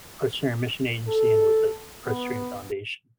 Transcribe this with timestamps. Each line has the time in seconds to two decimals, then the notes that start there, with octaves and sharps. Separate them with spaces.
1.08 A4
2.06 B3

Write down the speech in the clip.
Presbyterian Mission Agency and with the Presbyterian Foundation.